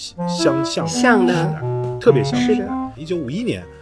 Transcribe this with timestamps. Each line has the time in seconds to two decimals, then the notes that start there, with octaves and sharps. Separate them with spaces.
0.18 F3
0.39 E4
0.80 E3
0.94 B3
1.33 D#3
1.61 B2
2.08 C#3
2.32 B3
2.66 C4